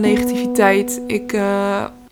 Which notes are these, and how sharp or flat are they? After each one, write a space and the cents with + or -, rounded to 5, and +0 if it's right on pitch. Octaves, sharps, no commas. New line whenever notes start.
B3 -5